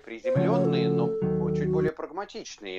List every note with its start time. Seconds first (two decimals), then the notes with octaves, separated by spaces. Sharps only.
0.25 C5
0.35 C#3 F3 A3 C#4 F#4 C#5
0.50 C#5
0.65 A4
1.22 D#2 D#3 F#3
1.65 F#4